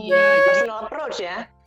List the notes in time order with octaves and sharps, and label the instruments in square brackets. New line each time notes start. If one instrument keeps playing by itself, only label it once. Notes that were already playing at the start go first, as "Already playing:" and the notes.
[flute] C#5